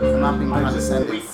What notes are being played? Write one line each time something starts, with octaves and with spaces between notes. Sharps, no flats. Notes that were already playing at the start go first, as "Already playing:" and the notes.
Already playing: D2 C5
D3 G3
D2
G3